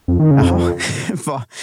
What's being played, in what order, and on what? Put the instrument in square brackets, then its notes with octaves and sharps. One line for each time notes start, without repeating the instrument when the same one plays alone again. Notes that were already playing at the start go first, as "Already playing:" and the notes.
[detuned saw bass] F2
D#3
C#3
F2